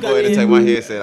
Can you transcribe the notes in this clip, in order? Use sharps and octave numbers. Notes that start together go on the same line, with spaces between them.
G#4
G#3
F4